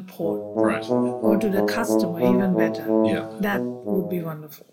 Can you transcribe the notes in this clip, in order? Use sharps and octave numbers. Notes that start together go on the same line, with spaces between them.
G#2
A2
B2
A2
G#2
A2
B2
A2
A2
B2
G#2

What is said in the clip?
port Right. or to the customer, even better. Yeah. That would be wonderful.